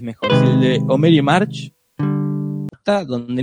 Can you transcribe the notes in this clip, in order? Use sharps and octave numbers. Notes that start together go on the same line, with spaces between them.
C5
C3 D#3 G#3 B4
D3 G3